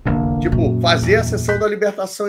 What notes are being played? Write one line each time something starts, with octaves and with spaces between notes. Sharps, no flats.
F1 A#1 E2 D3 A#3
F#2 A#2
E2
F#6 G6 B6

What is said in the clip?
Tipo, fazer a sessão da libertação